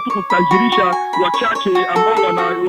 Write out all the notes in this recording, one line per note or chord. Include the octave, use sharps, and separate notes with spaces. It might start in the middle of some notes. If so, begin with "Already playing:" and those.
Already playing: D6
C#5
B5
F#4
F#4
G#5
B5
C#5
C#5
F#4
A4
A4
F#4